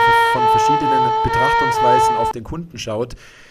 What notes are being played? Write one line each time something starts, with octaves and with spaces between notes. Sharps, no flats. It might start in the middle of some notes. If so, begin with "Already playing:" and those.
Already playing: A#4
A4
A4
A#4
A4